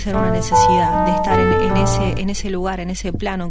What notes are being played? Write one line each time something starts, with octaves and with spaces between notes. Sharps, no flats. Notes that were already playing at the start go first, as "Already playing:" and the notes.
A1 C3 A3
G#1 F2 B4 A5
F#3 G#3 D#4
F#2 B3 A4
A#1 F2 G3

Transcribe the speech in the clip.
ser una necesidad de estar en, en ese, en ese lugar, en ese plano, en